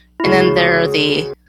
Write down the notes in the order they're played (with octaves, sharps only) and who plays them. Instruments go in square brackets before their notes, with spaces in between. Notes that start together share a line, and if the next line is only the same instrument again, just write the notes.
[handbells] E4
[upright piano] D2 C#3 G#3 C#4 [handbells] F#4
[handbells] F#4
G#4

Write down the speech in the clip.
And then there are the